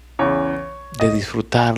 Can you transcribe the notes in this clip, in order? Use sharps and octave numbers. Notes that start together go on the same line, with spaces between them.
E2 C#3 E3 C#5
D#5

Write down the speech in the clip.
de disfrutar